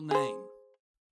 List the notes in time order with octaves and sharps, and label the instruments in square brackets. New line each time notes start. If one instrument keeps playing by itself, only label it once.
[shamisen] G#4 C5